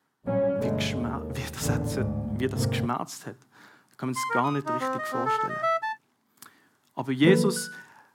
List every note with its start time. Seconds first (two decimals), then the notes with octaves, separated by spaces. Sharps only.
0.24 A1 A#2 F#3 G3 C#4
0.56 G1 B2 D3 G#3 A3
0.99 D#2
1.60 A1 E2 A#2 D3
1.93 D2 G#2
2.53 F1 D2 G#2 C3 A#3
4.16 C6
4.30 A#4
4.44 D#6
4.66 D#4
4.80 C4
4.98 D#5
5.12 C4
5.25 A4
5.38 A4
5.49 D#5
5.63 E5
5.83 A5
7.24 D#3 F3 F#3 A#3 A4 B4
7.56 F#6